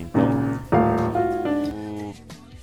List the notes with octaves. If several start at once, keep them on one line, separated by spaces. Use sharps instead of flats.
G#1 A#2 C#3
D#1 A2 F5
F4 F#4
D4